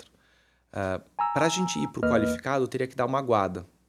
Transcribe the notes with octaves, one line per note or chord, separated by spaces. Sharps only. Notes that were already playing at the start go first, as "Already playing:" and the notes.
G#5 A#5 E6
E2 A#3 B4 D#5 F6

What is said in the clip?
Uh, ah, para a gente ir para o qualificado, teria que dar uma aguada.